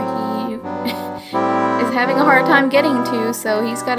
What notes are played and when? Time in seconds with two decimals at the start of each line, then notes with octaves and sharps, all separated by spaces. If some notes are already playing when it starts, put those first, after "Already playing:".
Already playing: A2 F#3 C4
0.61 G2 F#3 B3 D4
1.32 A2 G3 C4 E4 G4
2.03 E3 G3 C4
2.73 B2 G3 B3 E4
3.45 B2 G3 D4 G4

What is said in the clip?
he is having a hard time getting to, so he's got